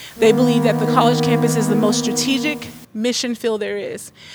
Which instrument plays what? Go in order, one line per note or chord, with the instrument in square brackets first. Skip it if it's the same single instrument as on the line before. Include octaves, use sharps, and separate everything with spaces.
[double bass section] D#3 A#3 B3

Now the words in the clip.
They believe that the college campus is the most strategic mission field there is.